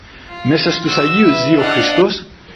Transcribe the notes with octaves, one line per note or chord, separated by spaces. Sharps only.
F4
F#4 E6
B4 E5
D4 D#5 F5 F#5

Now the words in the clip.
Μέσα στους Αγίους ζει ο Χριστός